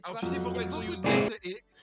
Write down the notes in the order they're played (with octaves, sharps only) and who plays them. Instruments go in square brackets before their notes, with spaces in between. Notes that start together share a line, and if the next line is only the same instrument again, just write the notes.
[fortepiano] F2 F#3
[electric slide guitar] G#2 C3 G#4 [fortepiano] E4 D5